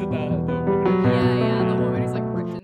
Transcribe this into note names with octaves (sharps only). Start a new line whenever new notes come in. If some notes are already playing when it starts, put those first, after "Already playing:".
Already playing: E2 G3 B3
B2
E2
B3
G3
F#3
B2
B2
A3
F#3
B2
B2
A3
F3